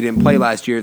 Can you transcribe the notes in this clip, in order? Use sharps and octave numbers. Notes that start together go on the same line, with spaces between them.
D#2 C#3 G3 A#3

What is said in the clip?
didn't play last year.